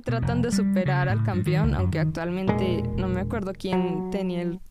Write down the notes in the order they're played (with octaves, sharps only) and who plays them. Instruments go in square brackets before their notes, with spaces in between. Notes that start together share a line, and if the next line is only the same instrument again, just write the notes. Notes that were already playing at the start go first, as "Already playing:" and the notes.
[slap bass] B2
F1
G3
C#3
A2
G2
D#3
C#2
F#2
D#3
[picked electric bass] E1 A#2 G#3
F#3